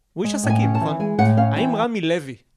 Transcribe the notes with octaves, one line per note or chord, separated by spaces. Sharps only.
G#3
A2
G#5
C#4
A5
E3
G#3 G#5
A2 F#5
C#4 F5
E3 G5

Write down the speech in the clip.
הוא איש עסקים, נכון? האם רמי לוי